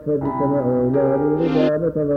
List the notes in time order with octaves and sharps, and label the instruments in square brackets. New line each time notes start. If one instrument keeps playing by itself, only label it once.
[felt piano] C2 B5
G4 G#4 A#4
[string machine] C4 D4 F4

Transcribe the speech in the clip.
فاجتمعوا إلى أبي لبابة